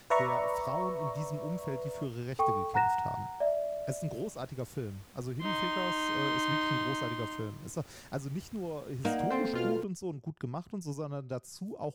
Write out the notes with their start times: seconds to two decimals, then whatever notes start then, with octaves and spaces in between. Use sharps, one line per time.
0.10 B4 D5 E5 A#5 C#6
2.39 A4 G5 C#6
2.74 F#5 A#5 F#6 A#6 E7
3.40 D5 E5
5.42 D#4 C6
9.05 A#3 D#4 D5 F#5
9.31 C4 A4 C5
9.53 B2 F4 F6